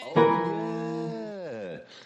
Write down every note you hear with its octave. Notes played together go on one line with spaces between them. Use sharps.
E3 A#4 B4